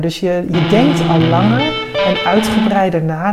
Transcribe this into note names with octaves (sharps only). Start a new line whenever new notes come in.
E3 F4
B2 D#4
A4
D5 B5
A4
A3 G#4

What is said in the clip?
Dus je, je denkt al langer en uitgebreider na.